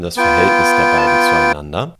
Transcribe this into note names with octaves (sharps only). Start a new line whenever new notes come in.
B3 F4 G5
A5
G5